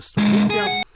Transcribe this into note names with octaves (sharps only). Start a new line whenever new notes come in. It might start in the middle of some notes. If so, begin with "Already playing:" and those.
D3 G#3
G#4
F#5